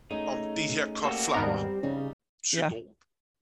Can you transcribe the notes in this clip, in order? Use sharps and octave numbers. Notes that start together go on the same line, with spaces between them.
A3 C#4 D#4 G#4
A#3 F#4 G4 E6
D#2 G#2 B2 B3 C4 D#4 A#4
G3
C#3 G3 D#4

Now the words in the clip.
om det her cut flower syndrom.